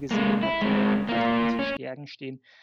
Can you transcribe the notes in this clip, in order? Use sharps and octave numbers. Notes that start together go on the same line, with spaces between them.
G#3 A#3
E4
G#3 C4
A#3 F4
C#4